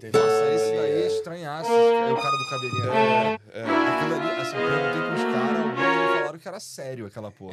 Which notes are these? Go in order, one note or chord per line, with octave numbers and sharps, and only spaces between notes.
A4 C#5 F#5
A#3
D#6
A3
A#3 D4 E4 F#4 E5 G#5
F4 E5
E3 B3 G#4 C5 D#5 F5
A3 A#3 F#4
C#4 F4 F#4 A#4 C#5 A#5